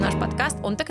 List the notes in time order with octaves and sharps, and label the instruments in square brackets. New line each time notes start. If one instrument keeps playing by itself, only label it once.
[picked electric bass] D#2 [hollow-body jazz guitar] D#3 F#3 G#3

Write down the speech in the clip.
наш подкаст, он так